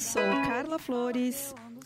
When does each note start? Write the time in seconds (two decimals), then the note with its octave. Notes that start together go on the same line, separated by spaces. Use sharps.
0.17 E4 B4
0.32 C#4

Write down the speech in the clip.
sou Carla Flores.